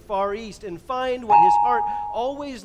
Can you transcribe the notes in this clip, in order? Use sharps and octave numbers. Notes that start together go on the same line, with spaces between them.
G#5 A#5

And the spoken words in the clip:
Far East and find what his heart always